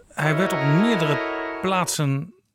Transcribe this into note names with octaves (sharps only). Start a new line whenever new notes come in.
E4 F#4 A4 A#4 C#5 D#5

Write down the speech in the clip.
Hij werd op meerdere plaatsen